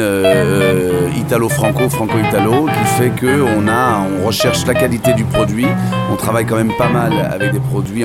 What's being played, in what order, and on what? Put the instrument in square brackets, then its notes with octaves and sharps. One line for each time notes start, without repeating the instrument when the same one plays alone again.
[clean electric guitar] E5
F2 C#3 G#3 D#5
D5
D#2 C#3 E3
D#2 C#3 D5
D#5
D5
B4
B1 A2 E3 A3 A#4
G#4
G4
F#4
B1 A2 E3 A3 G4
G#4
G4
G2 D3 G3 G#4
G#4
A4
G2 D3 G3
D#5
F2 C3 E3 D5
D#5
F2 C3 E5
D#5
B1 A#2 F#3 C#5
C5
B1 A#2 F#3
A#4
D2 C3 D#3 F#3 B4
A#4
D2 C3 C5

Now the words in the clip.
euh, euh, italo-franco, franco-italo, qui fait que on recherche la qualité du produit. On travaille quand même pas mal avec des produits